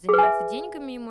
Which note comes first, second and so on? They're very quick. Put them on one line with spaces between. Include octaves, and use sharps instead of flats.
G#4 B4 G#5 E5